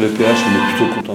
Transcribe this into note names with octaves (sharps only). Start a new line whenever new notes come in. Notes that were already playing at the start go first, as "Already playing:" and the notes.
A#3 C4 B4 C5 A5